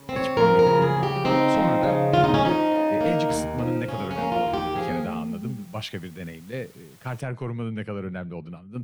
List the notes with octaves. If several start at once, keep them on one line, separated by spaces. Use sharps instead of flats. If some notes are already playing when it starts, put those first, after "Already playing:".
Already playing: C#3
C4
C#5
F3 A#4
A#4
C#3
G#4
C#3
G4
C4 D#4
F3
C#3
D#2 F4
D#4
C#4
F3 D#4
C#3
A#3
D#2
F3
C#3 C#4
C#4
A#3
F4
D#2
G4
F3 G#4